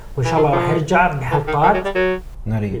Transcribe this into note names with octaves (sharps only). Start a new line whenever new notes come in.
E3
F3
F3
E3
D#3
D#3
F#3
G3
F#3